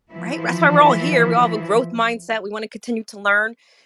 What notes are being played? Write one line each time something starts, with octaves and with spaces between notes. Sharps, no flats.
E3 F3 E4